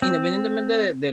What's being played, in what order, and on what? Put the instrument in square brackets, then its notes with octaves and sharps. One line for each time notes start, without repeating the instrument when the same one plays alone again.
[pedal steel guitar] C4